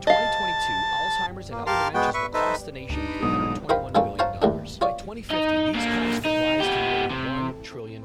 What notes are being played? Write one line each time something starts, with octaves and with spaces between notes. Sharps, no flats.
D#5 F5 A5
A#3
G4 A#4 F5 A5 C6 F6
G#3 B3 F#4 G5
B4 E5 C#6
D#4 A4 B4 C5 D#5 E5
D2 D4 D#4
B1 G#2 B3 D#6
D#4 A#4 C5 F5 G5 B5
D3 G3 A#3 C#4 F4 A4
C5 C#5 F5 F#5 A5 A#5
D#2 A2 D4
F4 C#5 D5
D#4 D#5
D3 A#3
D#4
B3 G4
C3